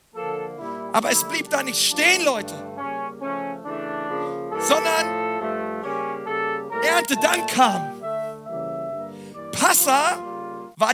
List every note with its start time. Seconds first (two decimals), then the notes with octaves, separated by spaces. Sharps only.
0.15 D3 F3 A#3 A4
0.58 A#2 G3 A#3 E4
1.02 D3 G3 A#3 E4
1.46 D3 G3 A#3 D4
1.89 G2 F3 A3 D4
2.34 G2 D3 A3 D4
2.77 C#3 G3 A#3 C#4
3.21 C#3 F3 A3 C#4
3.65 C#3 E3 A3 D4
4.09 C#3 F3 A#3
4.52 G2 E3 A#3 A4
4.96 A2 F3 A3
5.40 G2 F3 A3
5.83 C#3 G3 A#3 C#4
6.27 C#3 G3 A#3 A4
6.71 A2 G3 A#3 A#4
7.14 A#2 A3 A5
7.58 A#2 G3 A#3 G5
8.02 D3 A3 E5
8.46 C#3 E3 G3 A#3 E5
8.89 G2 D3 G3 A#3
9.33 G2 E3 A#3 D5
9.77 G2 F3 A3 F4
10.21 C#3 G3 A#3